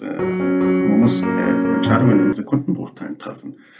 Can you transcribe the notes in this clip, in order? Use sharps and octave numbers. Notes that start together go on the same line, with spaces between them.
F#3
C#4
F#3
F#3
F#3
A#3
C#4
A#3
A#2
F#3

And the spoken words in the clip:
äh, man muss äh, Entscheidungen in Sekundenbruchteilen treffen.